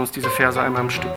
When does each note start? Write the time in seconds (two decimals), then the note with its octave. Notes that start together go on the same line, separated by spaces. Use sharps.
0.23 C5
0.41 F2
0.55 B3
0.76 B2
0.95 E2 F#3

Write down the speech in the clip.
uns diese Verse einmal im Stück